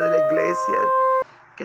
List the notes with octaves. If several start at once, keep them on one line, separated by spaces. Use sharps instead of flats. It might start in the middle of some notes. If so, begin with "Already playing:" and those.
Already playing: D#5
C5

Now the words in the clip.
la iglesia, que